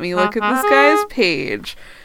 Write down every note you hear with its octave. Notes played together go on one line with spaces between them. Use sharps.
G#3
G#3
C4
G#4